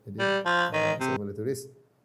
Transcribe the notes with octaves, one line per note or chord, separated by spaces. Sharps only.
G3
F3
D#3
C3